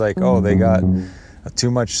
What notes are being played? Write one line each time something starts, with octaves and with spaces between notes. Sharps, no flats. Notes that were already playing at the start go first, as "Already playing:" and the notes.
F#3
F#2
F#2
F#2
F#2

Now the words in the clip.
like oh they got too much